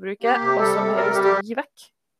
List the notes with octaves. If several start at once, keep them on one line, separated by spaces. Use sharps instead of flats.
A#3 G4
C3
G3 A4
C3
G3 A#4
G3 G4
G4